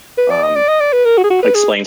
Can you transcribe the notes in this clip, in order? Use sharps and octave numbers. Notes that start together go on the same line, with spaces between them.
B4
D5
D#5
D5
D#5
D5
B4
A#4
F#4
G#4
F#4
B4
G#4